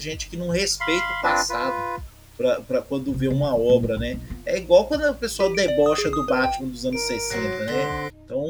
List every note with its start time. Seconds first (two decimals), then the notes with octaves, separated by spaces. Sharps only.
0.80 F5 B5 C6
1.24 C4 D4 F4 B4
1.49 F4 B4
3.14 C3
3.30 C#3
3.42 E3
3.57 D#1
3.69 A#2
3.83 A3
3.97 B1
4.13 B1
4.30 B3
5.40 G4
5.55 D7
5.68 D5
5.86 D#6
5.98 G#4
6.13 D#6
6.28 B4
6.44 G5
6.93 A#4 D7
7.30 C3 F#3 C4 F#6 A#6 C7
7.68 D3 C4 C6 B6 G7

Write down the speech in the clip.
gente que não respeita o passado para quando vê uma obra, né? É igual quando o pessoal debocha do Batman dos anos 60, né? Então.